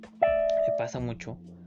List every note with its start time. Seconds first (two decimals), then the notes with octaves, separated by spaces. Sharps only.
0.22 D5 E5